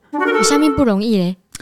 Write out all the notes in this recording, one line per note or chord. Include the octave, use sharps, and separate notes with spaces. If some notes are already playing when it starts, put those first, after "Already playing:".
D4
F#4
A#4
A4